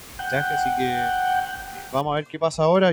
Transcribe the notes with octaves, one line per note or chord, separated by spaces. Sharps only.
F#5 G5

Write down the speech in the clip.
fichaje, así que vamos a ver qué pasa ahora.